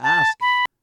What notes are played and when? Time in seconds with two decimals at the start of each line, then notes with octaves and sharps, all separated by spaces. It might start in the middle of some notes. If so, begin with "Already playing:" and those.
0.03 A5
0.41 B5